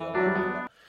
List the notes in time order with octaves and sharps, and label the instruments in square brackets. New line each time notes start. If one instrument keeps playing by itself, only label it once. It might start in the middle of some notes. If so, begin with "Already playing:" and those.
Already playing: [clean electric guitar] E3
[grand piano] F#3 [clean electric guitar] D4
[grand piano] G3
[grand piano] F#3 [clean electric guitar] B3